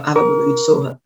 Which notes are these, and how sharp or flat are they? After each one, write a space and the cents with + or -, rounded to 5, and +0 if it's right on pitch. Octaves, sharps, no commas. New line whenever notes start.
A#4 +15 D6 -45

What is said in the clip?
Abodin Soha,